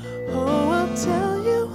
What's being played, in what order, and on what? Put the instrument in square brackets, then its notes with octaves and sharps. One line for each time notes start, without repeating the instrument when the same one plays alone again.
[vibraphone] B4
[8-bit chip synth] D#3 A3 B3
[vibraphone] G5 E6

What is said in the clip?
Oh, I'll tell you